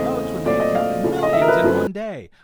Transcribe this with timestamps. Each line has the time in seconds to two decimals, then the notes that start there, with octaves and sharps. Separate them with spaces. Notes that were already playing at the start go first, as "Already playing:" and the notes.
Already playing: E2 C#3 E3 A3 C4 D#5
0.45 A#2 F#3 A3 C4 D5
0.60 D#5
0.75 F5
1.04 C#3 F3 A3
1.23 D#5
1.33 E5
1.42 A#4
1.48 B4
1.62 F#2 D3 F3 A3 C4